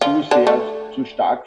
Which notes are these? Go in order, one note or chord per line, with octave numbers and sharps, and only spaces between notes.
F3 F4
D3 D4
A3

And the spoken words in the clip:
zu sehr, zu stark